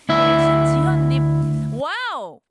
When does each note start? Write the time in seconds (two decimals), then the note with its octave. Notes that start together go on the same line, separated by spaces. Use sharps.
0.09 D2 E4 E5